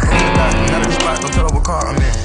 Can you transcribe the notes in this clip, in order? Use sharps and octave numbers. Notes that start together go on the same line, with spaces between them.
F1 F#2 A2 E3 F3 C#4 A5
C4